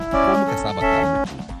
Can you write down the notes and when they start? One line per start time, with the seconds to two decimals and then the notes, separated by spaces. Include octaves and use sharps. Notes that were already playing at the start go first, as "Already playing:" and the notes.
Already playing: E4
0.13 C#4 D5
0.47 A4
0.81 C#4 E5